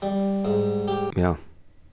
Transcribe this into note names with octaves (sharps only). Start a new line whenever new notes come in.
G3
G#2
G4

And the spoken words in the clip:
ja.